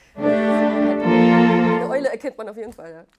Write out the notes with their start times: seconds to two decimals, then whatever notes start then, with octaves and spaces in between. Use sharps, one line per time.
0.18 A3 D4 G4
1.02 F3 A#3 F4 A4